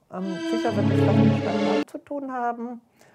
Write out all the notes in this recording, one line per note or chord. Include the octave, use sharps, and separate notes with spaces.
E4 G6
G#2 C#3 A3 C#4
G#3 D4 A4 C#5 F5